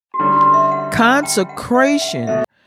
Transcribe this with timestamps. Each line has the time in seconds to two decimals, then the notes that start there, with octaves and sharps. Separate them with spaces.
0.14 F#4
0.19 D3 G3 C#4 E4
0.36 F#4
0.54 E5
0.72 F#5
0.98 A5
1.23 G5
1.49 F#5
1.75 E5
2.02 F#5
2.27 B2 A3 E5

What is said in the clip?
consecration